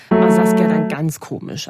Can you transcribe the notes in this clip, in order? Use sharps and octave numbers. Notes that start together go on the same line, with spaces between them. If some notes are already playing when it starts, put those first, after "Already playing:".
F#3 A3